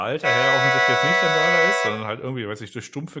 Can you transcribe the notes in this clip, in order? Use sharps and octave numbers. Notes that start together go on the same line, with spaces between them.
B4 C#5 E5 F#5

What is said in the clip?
alte Herr offensichtlich jetzt nicht der Mörder ist, sondern halt irgendwie, weiß ich, durch stumpfe